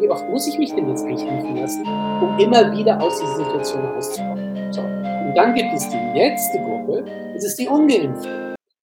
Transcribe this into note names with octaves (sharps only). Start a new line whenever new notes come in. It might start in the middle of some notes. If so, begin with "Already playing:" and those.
Already playing: G2 D3 G#3 D4 G#4
F5
F2 D3 G#3 D#4 G5
G5
F5
G#5
G5
F2 D3 G#3 A#5
F2 C3 G3 D4 G#4 A#5
A#5
A#5
G#5
G5
F2 C3 G3 F5
D5
D#5
D#5
F5
D3 G3 A#3
G5
F5
G#2 G3 A#3
D#5
D#5
F2 D#3 G#3 C4 F4 D5
C5